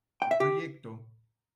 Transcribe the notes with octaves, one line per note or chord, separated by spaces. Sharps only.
G5
E5
G4